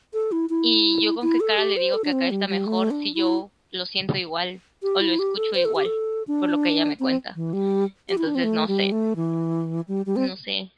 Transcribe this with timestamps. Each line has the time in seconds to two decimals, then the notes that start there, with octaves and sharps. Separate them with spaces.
0.14 A4
0.32 E4
0.50 E4
1.22 E4
1.40 A4
1.58 G4
1.76 C5
1.94 A4
2.05 D4
2.12 C4
2.31 G3
2.49 G3
2.66 A3
2.91 D4
3.15 E4
4.83 G4
5.01 E4
5.19 G4
5.37 A4
5.55 C5
5.65 A4
5.75 G4
5.86 A4
6.28 D4
7.00 C4
7.35 E3
7.53 G3
8.09 G4
8.18 E4
8.27 D4
8.35 C4
8.44 A3
8.68 G3
8.92 A3
9.16 E3
9.88 G3
10.06 G3
10.16 C4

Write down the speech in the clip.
Y yo con qué cara le digo que acá está mejor si yo lo siento igual o lo escucho igual, por lo que ella me cuenta. Entonces, no sé. No sé.